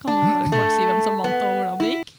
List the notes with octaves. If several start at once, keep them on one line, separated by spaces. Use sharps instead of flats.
D4
A3
B3
E4